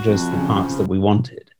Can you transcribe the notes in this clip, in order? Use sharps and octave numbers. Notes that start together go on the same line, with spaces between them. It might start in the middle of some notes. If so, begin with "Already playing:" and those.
Already playing: F#4
F2
C#3
F3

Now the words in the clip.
just the parts that we wanted.